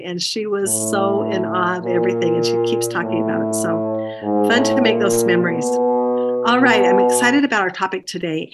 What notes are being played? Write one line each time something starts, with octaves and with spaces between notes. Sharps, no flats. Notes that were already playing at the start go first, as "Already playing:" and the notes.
A2
A#2
A2
G#2
A2
A#2
B2
B2